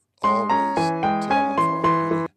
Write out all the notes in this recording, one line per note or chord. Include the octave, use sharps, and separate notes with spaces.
G#3 C6
C#4 A#5
E3 G#5
G#3 G5
C#4 G#5
E3 C6
E3 C6
E3